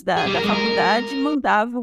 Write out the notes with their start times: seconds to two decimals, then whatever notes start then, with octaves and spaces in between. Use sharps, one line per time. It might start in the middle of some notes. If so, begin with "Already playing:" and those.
0.17 G#4
0.26 G3
0.35 A#4
0.44 G#3
0.53 A#4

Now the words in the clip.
da, da faculdade mandavam